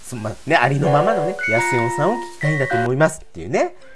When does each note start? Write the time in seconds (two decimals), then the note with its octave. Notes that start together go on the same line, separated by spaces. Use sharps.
0.83 G#4 B4 C#5 D5 F#5
1.39 F#6 C7 C#7
1.57 F4 A#5 A#6
2.41 C#5 A#6 B6
2.70 F4 F#4 F5 F#6 G6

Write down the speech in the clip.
そまあ、ね、ありのままのね、ヤスヨンさんを聞きたいんだと思いますっていうね。